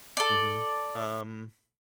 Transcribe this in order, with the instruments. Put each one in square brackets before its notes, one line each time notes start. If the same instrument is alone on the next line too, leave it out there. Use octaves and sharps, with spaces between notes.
[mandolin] A4 D5